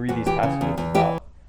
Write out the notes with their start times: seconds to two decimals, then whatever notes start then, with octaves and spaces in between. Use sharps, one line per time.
0.09 E2 F#4
0.26 E3 G4
0.43 C#3
0.61 E2
0.78 E2
0.95 E3 G4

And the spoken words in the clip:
read these passages about